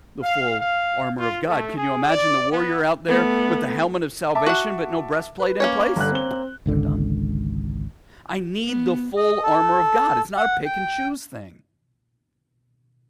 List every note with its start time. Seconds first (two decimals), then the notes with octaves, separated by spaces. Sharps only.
0.23 F5
0.59 F5
1.17 F4
1.47 A3
1.77 G#4
2.07 D5
2.51 B3
3.08 A3 B3
4.35 E5 A5 D6
4.46 F#4 F#5
5.40 B4
5.60 A#3 C#4 C#5
5.96 G1 D3 F#6
6.12 C4 G7
6.66 G#1 C#2 D3
8.66 B3
9.17 D#5
9.43 A4
10.37 F#5
10.65 G5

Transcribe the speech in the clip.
the full armor of God. Can you imagine the warrior out there with the helmet of salvation but no breastplate in place? They're done. I need the full armor of God. It's not a pick and choose thing,